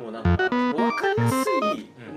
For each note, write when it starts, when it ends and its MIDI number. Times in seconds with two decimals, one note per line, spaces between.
0.25 0.35 41
0.39 0.47 66
0.52 0.71 59
0.78 0.90 58
0.90 1.00 86
1.04 1.12 67
1.17 1.30 46
1.31 1.43 60
1.47 1.59 72
1.62 1.72 75